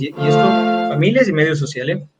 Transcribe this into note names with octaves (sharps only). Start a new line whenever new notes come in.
F3 A3 F5